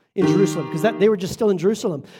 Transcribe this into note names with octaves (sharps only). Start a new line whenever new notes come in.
D#3 G4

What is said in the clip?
in Jerusalem because they were just still in Jerusalem.